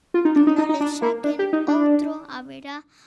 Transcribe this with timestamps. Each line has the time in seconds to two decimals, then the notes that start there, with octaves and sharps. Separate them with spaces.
0.14 F4
0.25 D#4
0.36 D4
0.47 D#4
0.58 D#4
0.69 D#4
0.81 D4
1.02 A#3
1.24 D4
1.39 G4
1.53 D#4
1.68 D4